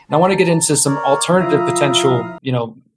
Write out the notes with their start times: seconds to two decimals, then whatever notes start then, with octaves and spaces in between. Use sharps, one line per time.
0.10 F#3 A5
0.87 A#4 C#5 D5
1.40 F3 E4 F5 A#5 D#6